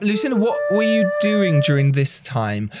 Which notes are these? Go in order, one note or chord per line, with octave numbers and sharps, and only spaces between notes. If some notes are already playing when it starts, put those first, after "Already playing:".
A4
A#4
D5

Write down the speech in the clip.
Lucinda, what were you doing during this time?